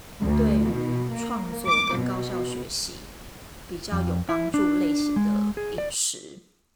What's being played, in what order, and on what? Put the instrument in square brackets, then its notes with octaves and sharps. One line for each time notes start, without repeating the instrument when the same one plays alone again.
[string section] D2
B2
A#3
D6
B2
[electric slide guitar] F2
E4
D4
G#3
G#4
D5